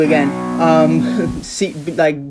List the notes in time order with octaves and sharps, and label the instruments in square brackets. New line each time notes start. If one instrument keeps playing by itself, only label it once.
[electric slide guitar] B2 F#3 B3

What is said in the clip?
again. Um, see, like,